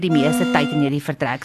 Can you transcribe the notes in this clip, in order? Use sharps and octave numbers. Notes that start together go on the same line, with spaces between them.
B3 F5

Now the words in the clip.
die meeste tyd in hierdie vertrek.